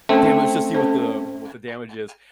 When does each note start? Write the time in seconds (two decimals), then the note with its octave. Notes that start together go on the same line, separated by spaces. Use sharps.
0.09 A3 C4 C#4 A4 C5
0.75 C#4 A4 C5